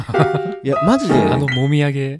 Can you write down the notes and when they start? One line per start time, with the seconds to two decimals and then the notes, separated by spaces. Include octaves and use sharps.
0.14 F#4 G4 F5
0.72 E5 D#6
1.09 D#3 G3 A3 G#4
1.48 B6 G7